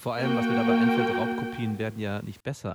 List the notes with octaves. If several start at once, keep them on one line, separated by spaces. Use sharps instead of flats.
A#3 F#4 G5